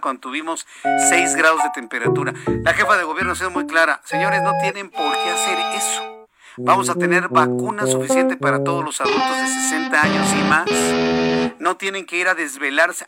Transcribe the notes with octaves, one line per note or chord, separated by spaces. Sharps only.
C#3 F5 F#5
F#5 A5 A#5 D6
C3 D#3 E4 F#4
C2 G2 A#2 A4 A#6
C#5 F5
E2 E6 G6 C#7
D4
E3 C#5 G#5 G#6
A3 F#5 G5 D#6
B2
F3
B2
C3
C4
C#3
G4 G#4
C4 G5
E2 G3
B3 G#4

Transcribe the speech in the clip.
cuando tuvimos 6 grados de temperatura. La jefa de gobierno ha sido muy clara, señores, no tienen por qué hacer eso. Vamos a tener vacuna suficiente para todos los adultos de 60 años y más no tienen que ir a desvelarse.